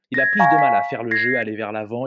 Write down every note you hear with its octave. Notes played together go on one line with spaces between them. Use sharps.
G#6 A#6
F5 G#5 A#5 C#6
B6
G#6 A#6 C7